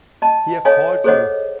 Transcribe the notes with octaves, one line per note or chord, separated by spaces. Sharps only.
D#5 A5
A4 C#5 D#5 F5 G#5
G#4 A4 C5 C#5 D#5 F#5